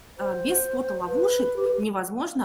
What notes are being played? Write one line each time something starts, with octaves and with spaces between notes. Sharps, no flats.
C5
B4
G4
B4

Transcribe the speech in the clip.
э, без фотоловушек невозможно